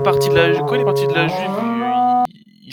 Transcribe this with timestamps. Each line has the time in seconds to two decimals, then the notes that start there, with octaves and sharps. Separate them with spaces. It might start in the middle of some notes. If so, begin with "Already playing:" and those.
Already playing: C#3
0.56 D3
0.68 C#3
1.13 D3
1.29 F#3
1.45 G3
1.59 A#3
1.83 B3